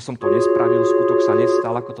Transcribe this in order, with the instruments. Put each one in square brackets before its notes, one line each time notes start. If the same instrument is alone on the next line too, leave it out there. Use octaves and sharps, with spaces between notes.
[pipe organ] F4 F#4 G#4 C#5